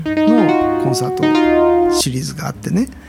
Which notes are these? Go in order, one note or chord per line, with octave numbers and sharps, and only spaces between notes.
D#4
D#4
D#4
F4
F#4
D#4
F4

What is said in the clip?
のコンサートシリーズがあってね、